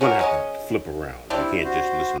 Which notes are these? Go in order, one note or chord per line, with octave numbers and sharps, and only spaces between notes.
C#4 F#4 A#4
G#3 C#4 D#5
G3 C4 D4 E4
F#4 C5